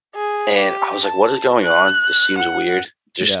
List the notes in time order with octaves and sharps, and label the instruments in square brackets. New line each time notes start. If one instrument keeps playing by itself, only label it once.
[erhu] G#4
G4
A5
F#6
F#5